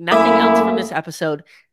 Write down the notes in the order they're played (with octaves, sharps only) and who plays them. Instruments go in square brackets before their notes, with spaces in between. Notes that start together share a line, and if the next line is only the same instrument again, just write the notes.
[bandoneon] F#2 [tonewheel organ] A3 A#3 [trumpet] E4 [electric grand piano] E5 D6 D#6